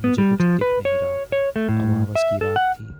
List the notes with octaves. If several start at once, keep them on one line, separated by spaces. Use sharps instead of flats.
B3
G3
F3
B4
C#5
C#5
A3
A2
E5
A4
F#5